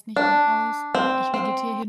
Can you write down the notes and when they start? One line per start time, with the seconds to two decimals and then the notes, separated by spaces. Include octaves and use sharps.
0.16 D4
0.95 C4
1.34 C4